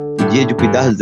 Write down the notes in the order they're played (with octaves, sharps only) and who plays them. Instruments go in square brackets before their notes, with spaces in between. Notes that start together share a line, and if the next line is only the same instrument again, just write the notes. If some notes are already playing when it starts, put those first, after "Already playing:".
Already playing: [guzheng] D3
[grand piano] A2 [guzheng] A3 D4 G4
[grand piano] G2 [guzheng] E3